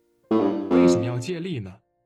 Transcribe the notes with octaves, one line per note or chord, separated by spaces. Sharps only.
A2
G2
F2